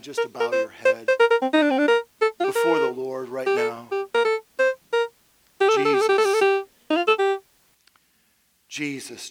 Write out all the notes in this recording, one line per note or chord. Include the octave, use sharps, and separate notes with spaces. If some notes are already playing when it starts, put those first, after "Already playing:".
A#4
A#4
C5
C5
C5
A#4
A#4
C4
D#4
D4
C4
D4
A#4
A4
F4
G4
A#4
G4
A4
G4
A#4
A4
C5
A#4
G4
A4
G4
A4
G4
A4
G4
A4
G4
A4
G4
D#4
F4
A4
G4